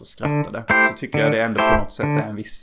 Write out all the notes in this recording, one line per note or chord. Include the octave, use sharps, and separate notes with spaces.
D3
A3 E4 G4 C5
D3
A3 E4 G4 C5
D3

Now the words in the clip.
och skrattade. Så tycker jag det ändå på något sätt är en viss